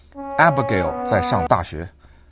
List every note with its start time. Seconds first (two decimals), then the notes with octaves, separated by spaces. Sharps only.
0.16 C#4
0.85 B3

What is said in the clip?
，Abigail 在上大学，